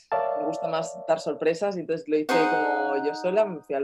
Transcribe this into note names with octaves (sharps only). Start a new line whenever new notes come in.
A#4 C#5 D5 E5 F5 A5
D#4 G#4 C5 F#5